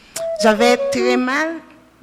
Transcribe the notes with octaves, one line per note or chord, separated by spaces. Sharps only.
E5
D#5
C#5
C#5
F#4